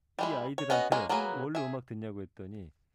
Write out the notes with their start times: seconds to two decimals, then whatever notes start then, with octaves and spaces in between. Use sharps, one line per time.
0.19 G3 G#3 E4
0.58 C#5
0.70 B3 C#4 F#4 B4 D#5
0.92 G#3 A#3 C#4 G#4
1.09 F#3 A#3 F#4 G#4 B4
1.55 G#4 E5